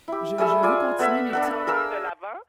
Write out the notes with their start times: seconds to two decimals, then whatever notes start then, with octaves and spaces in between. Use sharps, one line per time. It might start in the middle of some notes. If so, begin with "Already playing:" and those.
0.08 E4 G4
0.38 G3 A3 G#4 E5
0.63 F4 D5 G#5
0.99 B3 A4 E5 B5
1.33 D4 A4 F#5
1.67 G#4 A#4 F5 E6